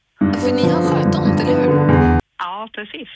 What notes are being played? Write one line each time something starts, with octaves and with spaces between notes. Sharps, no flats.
G2
B3
F3
D3
G2
G2
B3
D3
E2